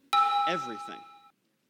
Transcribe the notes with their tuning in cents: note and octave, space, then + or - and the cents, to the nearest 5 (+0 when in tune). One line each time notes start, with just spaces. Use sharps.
G#5 -40 E6 +0